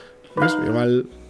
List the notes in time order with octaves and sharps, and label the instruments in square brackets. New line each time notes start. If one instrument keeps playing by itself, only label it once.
[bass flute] D#4 [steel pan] B4 F5